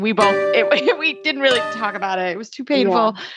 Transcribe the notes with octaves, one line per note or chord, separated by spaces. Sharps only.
G4 D5
D#5 A5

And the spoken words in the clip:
We both it, we didn't really talk about it. It was too painful.